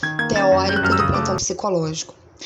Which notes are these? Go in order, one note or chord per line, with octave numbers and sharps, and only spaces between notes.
D#3 G#6
A#3 G#6
C#4 A6
F#2
G3 G6
F#6
F#2 F6
E6
C#3 D#6
A3 D6